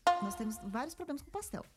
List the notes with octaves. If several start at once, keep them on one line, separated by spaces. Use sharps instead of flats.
F4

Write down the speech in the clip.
nós temos vários problemas com pastel.